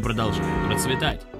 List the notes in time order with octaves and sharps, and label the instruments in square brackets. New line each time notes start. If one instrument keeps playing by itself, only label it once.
[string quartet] D#2 C#3 F#3 A#4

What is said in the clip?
продолжает процветать,